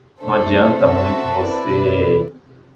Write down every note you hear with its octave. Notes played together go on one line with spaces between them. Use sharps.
A3 D4 A4 C5
C4 F#4 A4 E5 A5
E4 B4 D5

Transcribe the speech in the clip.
Não adianta muito você